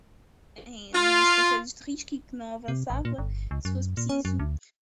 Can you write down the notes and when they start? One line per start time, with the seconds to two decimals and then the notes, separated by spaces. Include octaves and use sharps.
0.95 F4
2.68 C3
2.90 A1
3.05 A#2
3.18 G1
3.51 C#2
3.65 F#2
3.97 A#2
4.09 C#4
4.25 F#2
4.39 D2